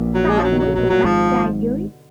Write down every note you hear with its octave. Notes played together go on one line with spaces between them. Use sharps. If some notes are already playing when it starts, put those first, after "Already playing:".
Already playing: A#1 A#2
F#3
G#3
F3
F#3
D#3
F#3
C#3
B2 F#3
A#2 F#3
G#1 G#2 F3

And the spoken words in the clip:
sau mới thụ bát trai giới?